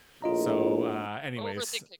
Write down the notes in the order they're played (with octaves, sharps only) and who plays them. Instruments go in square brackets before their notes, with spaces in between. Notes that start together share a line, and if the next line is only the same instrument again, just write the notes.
[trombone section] A#1 A2 [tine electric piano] F4 D#5 A#5